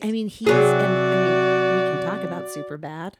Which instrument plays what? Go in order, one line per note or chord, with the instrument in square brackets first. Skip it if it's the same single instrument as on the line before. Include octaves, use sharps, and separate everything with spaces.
[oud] C3 F#3 G#4 [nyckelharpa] F#4 [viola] D5